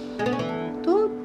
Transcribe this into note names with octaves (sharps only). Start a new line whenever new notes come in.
G#3
B3
C#4
E3